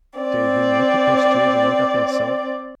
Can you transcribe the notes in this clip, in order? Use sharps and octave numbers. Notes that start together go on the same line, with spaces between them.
C4 D5